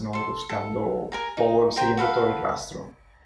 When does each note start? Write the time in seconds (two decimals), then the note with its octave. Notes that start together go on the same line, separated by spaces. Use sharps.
0.13 A4 C6
0.50 A4
1.12 A#4 G#5 A#5
1.37 D#4
1.76 A#4 C5 G5 A#5
1.97 F#4 A4 B4 F5